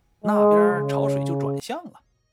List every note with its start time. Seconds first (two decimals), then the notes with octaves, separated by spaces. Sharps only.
0.25 G#3
0.71 C#3